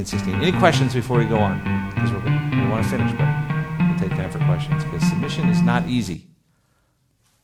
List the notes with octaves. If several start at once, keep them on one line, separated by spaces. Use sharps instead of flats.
G2
G2
A#2
C3
D3
G2
G2
A#2
D3
C3
A#2
G2
A#2
D3
D#3
F3
D#3
D3
D#3
F3
D#3
F3